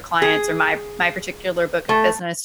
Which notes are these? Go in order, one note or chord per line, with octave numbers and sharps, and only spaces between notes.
G#4
A3